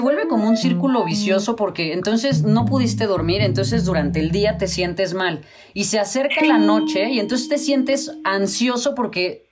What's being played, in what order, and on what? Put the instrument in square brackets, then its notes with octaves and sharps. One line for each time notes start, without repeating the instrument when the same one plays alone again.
[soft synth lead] D5
E4
E5
F3
A5
G#3
[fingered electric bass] D3 D#3
A2 G3 G#3 C4
G#1
A2 C#3 C4
D2 F3
[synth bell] D#4 G7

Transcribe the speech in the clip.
vuelve como un círculo vicioso porque entonces no pudiste dormir, entonces durante el día te sientes mal y se acerca la noche y entonces te sientes ansioso porque